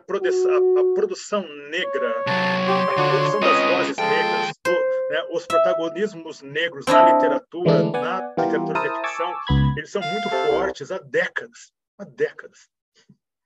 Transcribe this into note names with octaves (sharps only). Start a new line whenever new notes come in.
F#4
C#5
C3 F#3 A5
G4 C6
D3 F3 D4 F#4
C4 C#4 F4 B4 D#5
D#2 F3 G#3 A4 G5
C5
E5
C4 D4 E4 D#5
D3 E3 G#3 A3 D4 E4
B3 D5 F#5 G#5
E3 G3 B3 F4 G4 A#4
E4 A#4 C5 A5 D#6
G#5 A5 C#6 D6 E6
C#2 B3 B5 G#6
F5
C3 A4
C2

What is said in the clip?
produ a, a produção negra a produção das vozes negras, do, né, os protagonismos negros na literatura, na literatura de ficção, eles são muito fortes há décadas, há décadas.